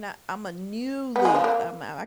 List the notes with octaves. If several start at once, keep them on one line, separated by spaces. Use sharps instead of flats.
B3
G#3
F3
A#3